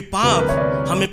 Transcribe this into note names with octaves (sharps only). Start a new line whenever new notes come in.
D2 C3 E3 G3 B3
A#4
B4
C#5
D5